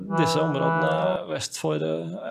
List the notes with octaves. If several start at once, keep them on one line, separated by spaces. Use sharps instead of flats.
E3
E3
F#3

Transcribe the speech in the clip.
disse områdene vest for eh,